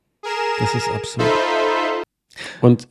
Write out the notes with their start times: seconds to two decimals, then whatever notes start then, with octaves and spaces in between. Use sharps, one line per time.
0.23 G#4 A#4 E7
1.18 D#4 F4 A4 C5 E5 B5